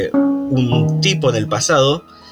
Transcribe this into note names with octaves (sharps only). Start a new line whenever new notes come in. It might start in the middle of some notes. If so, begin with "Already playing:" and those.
C#4
D#3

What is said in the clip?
un tipo en el pasado